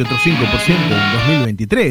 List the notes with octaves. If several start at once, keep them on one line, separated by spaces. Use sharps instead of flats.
G#4
A#2 C#3
G#3 G#4
D3 E3
F#4 F5
D4 D5